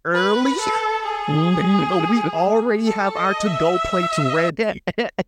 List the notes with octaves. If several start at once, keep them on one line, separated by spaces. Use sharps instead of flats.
B4
A4
G#4
A4
D#5
E5